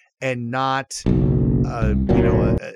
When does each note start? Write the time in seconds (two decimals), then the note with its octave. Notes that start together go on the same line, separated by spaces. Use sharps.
1.06 F#1 B1
1.82 C2
2.09 D1 B1 A#2 F#3